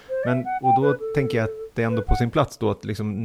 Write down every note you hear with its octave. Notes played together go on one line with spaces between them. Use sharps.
C5
D5
E5
F#5
G5
B4
A4
B4
F#5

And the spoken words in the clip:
Men, och då tänker jag att det är ändå på sin plats då att liksom